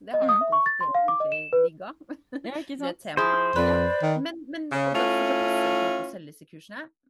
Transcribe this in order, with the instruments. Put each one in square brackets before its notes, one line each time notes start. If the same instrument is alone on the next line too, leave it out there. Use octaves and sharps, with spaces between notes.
[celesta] D#5
D#6
E5
C#6
A6
C6
F5
D6
D#5
E7
B4
[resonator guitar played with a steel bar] F3 E4 G#4 [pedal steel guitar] C5
[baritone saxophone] F2 [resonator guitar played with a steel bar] B4 [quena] D5
[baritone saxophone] D#3
[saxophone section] C#3
A3 C#4 E4 F4